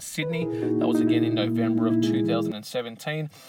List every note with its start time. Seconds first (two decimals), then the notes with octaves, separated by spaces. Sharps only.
0.22 B4
0.32 A#4
0.41 A#2 E4 G#4
0.62 A#3 D#4 F#4
0.82 A#3 E4
0.95 D#4
1.02 A#2 E4
1.23 A#2
1.42 A#3
1.63 A#3 E4
1.77 D#4
1.84 A#2
1.90 E4
2.03 G#3 E4 G#4
2.24 E3